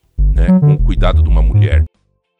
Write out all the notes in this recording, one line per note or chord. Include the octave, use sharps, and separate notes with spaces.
G1
G#1
F#3
D3
E1
D1
D#2
G#1
G#2
D#2